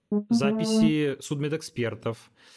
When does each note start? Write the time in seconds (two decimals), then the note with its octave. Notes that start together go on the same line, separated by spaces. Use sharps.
0.12 G#3
0.31 A#3
0.43 G#3
0.51 A3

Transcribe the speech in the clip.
записи судмедэкспертов,